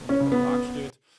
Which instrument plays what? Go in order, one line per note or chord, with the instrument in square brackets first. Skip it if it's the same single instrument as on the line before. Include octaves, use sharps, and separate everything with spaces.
[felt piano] C#4
C#3
B3